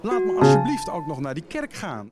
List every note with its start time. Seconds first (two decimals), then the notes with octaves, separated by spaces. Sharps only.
0.11 F#4
0.41 C#3 A5